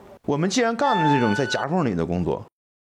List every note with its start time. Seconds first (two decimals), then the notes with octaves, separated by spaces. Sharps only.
0.82 A5
1.19 F#6